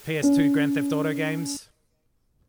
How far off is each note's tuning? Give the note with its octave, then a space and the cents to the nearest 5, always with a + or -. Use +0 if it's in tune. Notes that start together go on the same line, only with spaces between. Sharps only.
C#4 +30